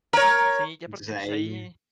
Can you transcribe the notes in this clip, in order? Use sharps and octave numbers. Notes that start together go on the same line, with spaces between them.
A#4 C#5